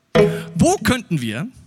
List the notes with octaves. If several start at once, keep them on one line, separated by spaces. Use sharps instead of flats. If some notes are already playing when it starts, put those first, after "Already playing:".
E3 G#3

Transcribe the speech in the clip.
wo könnten wir